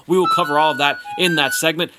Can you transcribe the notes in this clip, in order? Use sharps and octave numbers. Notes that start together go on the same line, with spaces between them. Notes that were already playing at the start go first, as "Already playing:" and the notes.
E6
F#6
G#5
G6
F#6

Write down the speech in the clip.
We will cover all of that in that segment.